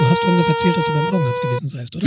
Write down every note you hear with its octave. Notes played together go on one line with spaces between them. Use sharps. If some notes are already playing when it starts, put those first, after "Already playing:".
Already playing: A#4
B4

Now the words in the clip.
Du hast irgendwas erzählt, dass du beim Augenarzt gewesen seist, oder?